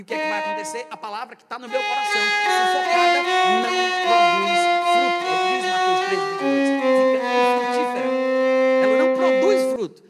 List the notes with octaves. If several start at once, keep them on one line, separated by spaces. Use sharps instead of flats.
D#4
G#4
G#4
F#4
F4
F#4
F#4
F4
F4
F4
F#4
F#4
G4
C#4
C4
B3
B3
C4
C4